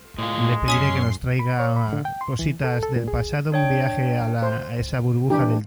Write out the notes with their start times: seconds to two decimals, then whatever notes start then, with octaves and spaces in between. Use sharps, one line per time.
0.19 A2 G#3 F4
0.68 F#2 C#4 G#5 C6 D#6 B6 C7
1.39 B5
1.60 C#5
1.76 B5
1.93 D3
2.05 G5
2.21 C6
2.39 E3
2.64 A4
2.83 A4
2.96 A#2
3.08 G#4
3.52 D4 C#5 G5
4.42 C5
5.30 E3 D4 G4